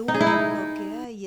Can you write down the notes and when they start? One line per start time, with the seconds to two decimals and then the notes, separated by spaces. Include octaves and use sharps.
0.08 D#4
0.14 G#4
0.21 E4
0.27 D#4